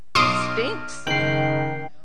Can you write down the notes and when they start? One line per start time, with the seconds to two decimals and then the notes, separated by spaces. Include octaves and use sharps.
0.15 B1 C6 D6 D#6 F6
1.07 F#1 D#3 G5 C7 F#7